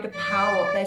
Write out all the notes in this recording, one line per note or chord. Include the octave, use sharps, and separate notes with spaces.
D5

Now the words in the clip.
the power, they're